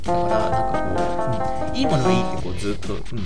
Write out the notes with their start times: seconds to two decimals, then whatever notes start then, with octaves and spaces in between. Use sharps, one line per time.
0.08 F3
0.31 A3
0.52 C4
0.74 D#4
0.95 F3
1.18 A3
1.40 C4
1.61 D#4
1.84 D#3
2.05 F#3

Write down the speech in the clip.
だから、なんかこう、うん、いいものはいいってこうずっと、うん、